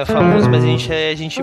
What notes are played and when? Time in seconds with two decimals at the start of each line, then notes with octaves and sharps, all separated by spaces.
0.09 A3
0.20 F3
0.31 G#3
0.43 B2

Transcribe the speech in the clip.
é famoso, mas a gente é gente